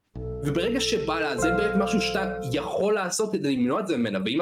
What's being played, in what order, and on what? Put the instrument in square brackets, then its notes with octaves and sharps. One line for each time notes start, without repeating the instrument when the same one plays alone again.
[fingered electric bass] B1 [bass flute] A4
[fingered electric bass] B1 E3 F#3 [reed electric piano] C5 F5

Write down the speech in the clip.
וברגע שבא לה, זה באמת משהו שאתה יכול לעשות כדי למנוע את זה ממנה, ואם